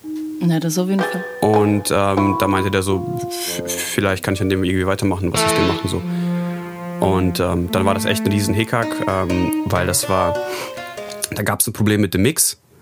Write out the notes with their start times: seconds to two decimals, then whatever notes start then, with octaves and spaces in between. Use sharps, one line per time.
0.04 D#4
0.99 F#3 G4 G#4 B4 A6
1.54 D3 G#5
2.17 E4 F#4 B5 C#6
2.89 F4
3.46 F2
3.91 E2
4.29 D5
5.36 E3 A3
5.99 F3
7.65 A3
8.82 D#4
9.08 G#4
9.30 D#4
9.76 C#3
10.03 D4
10.35 F#4
10.61 C5
10.77 F4
10.97 G#3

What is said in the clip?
Na, das auf jeden Fall. Und ähm, da meinte der so, vielleicht kann ich an dem irgendwie weitermachen, was aus dem machen so. Und ähm, dann war das echt ein riesen Hickhack, ähm, weil das war, da gab es ein Problem mit dem Mix.